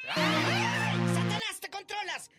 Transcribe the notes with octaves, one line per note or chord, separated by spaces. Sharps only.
A#2 F3 D#4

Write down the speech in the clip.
¡Ay! ¡Satanás, te controlas!